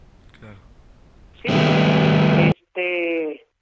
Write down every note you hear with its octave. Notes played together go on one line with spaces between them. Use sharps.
D#3 G3 A3 B3